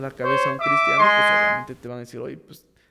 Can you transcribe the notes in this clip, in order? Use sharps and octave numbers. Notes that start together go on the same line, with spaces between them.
C5 C#5
E5 D6
G#3 C6